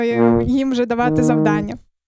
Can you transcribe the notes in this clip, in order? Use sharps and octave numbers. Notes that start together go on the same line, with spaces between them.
A#2
D#3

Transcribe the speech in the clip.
їм вже давати завдання.